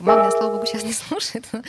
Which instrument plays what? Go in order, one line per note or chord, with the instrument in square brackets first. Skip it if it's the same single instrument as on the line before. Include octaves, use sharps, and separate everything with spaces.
[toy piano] G#4 A#4 E5 G#5 E6